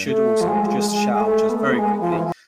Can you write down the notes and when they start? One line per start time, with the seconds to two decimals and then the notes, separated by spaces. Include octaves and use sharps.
0.05 A3
0.41 F3
0.48 G#3
0.91 G#3
1.15 G#3
1.20 A3
1.49 B3
1.58 A3
1.66 B3
1.78 G#3
2.01 F3
2.12 E3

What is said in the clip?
should also just shout out just very quickly